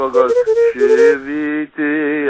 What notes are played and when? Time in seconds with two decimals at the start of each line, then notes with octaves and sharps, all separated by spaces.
0.14 B4
0.29 A#4
0.35 B4
0.46 A4
0.55 A#4
0.80 G#4
0.88 A4
0.97 A#4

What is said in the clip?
all, goes, Shiviti